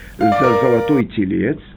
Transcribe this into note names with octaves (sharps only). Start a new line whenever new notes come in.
F5
D5
A#4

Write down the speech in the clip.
за золотой телец,